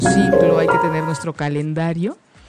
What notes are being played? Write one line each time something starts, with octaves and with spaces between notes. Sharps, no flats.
C2 C#3 F#3 F5 G#6
G#4 A#4 C5 C#5
A#5 B5 F6